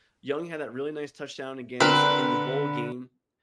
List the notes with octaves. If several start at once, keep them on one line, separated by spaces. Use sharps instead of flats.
D3 C4 A#4 B4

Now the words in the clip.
Young had that really nice touchdown against in the bowl game